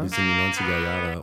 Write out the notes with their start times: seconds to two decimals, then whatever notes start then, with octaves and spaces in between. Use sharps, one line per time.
0.12 A#3
0.57 B3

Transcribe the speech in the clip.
äh, bis in die 90er Jahre.